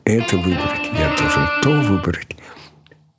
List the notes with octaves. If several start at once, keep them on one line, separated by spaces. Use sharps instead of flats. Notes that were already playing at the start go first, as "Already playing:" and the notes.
F4
C4
D4
D#4
D4
C4
D4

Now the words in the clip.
это выбрать, я должен то выбрать.